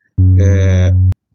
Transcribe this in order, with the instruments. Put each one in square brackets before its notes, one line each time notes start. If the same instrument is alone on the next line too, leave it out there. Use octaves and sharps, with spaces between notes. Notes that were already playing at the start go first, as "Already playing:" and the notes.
[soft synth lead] F#2